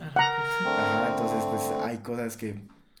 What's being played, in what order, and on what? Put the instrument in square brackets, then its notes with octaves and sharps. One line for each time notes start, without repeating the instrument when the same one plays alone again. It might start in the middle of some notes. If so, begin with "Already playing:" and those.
[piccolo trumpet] A#4 [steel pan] F#5 A#5
[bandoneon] D3 A3 C4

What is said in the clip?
Ajá. Pues. Ajá, entonces pues hay cosas que, o